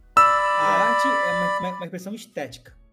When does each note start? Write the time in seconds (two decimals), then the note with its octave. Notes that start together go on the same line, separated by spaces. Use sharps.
0.17 D5 B5 E6